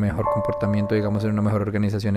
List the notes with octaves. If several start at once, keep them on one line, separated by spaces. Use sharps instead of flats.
D5 A5 C6 C#6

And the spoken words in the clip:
mejor comportamiento digamos en una mejor organización